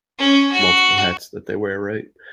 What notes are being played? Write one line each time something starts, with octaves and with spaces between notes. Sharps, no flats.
C#4
F#4